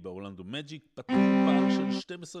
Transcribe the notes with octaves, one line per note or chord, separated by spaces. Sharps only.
G3 C4